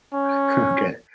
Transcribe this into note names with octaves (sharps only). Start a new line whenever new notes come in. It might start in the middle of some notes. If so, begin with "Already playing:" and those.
C#4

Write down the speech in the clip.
okay.